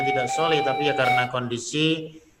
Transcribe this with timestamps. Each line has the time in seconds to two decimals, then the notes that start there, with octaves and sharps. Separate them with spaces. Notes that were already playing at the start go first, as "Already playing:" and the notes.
Already playing: F#5
0.28 G5
1.03 F#5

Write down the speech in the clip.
tidak soleh tapi ya karena kondisi